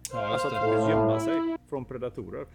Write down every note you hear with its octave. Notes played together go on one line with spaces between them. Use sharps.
C5 F5
A2
E4